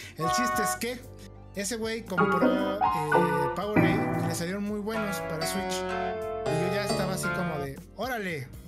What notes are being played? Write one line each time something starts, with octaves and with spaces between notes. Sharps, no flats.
F#4 D#5 F#5 C#6
G3 G#4 C#6 D#6 F6
B3 C4 D#4
F#5 G#5 A#5 C6
F3 B4 A5 A#5 D6 F#6
A1 B2 E3 D#4 B6 D7
E3 C#4 E4 C#5
F#3 E5
A3 F4 A4
C3 G#4 D#5
D2 E5 D#6
F3 F6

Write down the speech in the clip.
El chiste es que ese güey compró eh, Powerade y le salieron muy buenos para Switch. Y yo ya estaba así como de, órale,